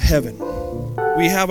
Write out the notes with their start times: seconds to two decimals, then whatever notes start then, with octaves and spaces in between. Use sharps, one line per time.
0.12 E3 A3
0.40 D4 F4 B4 C5
0.72 A#2 D3
0.98 F#4 G4 A4 F#5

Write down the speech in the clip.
heaven. We have